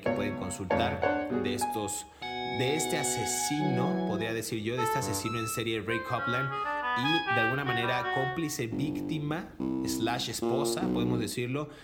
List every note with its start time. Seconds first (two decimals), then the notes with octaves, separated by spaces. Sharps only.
0.06 C#2 B2 C#5
0.70 F2 G#2 C#5 A5
1.02 D4 C5 C#5 F#5
1.30 B2 G3 F#4 G#4
1.61 G#5
2.22 B2 F#5 G#5
3.60 E3 F#3
4.78 A4
5.00 G2
5.25 E6
5.89 C5
6.17 C#4
6.51 G#4
6.65 D4
6.83 B3
7.04 G#5
7.27 G4
7.66 F#4
7.82 G3
8.04 F#4
8.71 G1
9.59 C2
10.42 A#2
10.81 B1